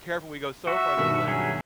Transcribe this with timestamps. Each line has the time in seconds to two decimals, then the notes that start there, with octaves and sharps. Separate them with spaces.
0.67 F#4 E5
0.97 G2 B2 D#3
1.28 F#3 C#4 G#4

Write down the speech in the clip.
careful, we go so far that we're like,